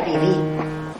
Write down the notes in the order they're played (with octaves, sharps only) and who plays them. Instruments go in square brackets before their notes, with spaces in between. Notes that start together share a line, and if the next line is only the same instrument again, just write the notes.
[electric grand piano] D#3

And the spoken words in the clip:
viví.